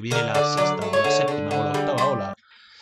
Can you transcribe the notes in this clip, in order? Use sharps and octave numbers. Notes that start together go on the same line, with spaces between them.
D3 A#4
D3 D5
F#3 D5
A3
C#5
D3
D3
D3
G3
G3 C5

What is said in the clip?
viene la sexta o la séptima o la octava ola.